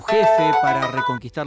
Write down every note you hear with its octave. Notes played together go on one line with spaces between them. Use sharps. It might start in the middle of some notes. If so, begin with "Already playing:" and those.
A3
A4
B4
F#5
E4
D#5
B4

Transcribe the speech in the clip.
jefe para reconquistar